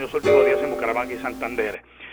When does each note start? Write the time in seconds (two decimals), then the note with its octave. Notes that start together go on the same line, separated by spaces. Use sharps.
0.23 C4 F#4 G#4 B4 D5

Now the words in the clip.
los últimos días en Bucaramanga y Santander.